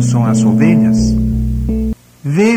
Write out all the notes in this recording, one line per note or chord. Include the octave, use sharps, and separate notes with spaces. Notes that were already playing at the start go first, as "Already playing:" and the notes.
Already playing: B2 F#3 A3
A3
A3
B1
B1
A3